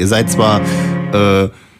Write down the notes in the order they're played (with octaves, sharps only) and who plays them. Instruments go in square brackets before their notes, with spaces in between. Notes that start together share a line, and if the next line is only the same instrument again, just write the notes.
[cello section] G2 C#3 F3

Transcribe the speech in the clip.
Ihr seid zwar, äh,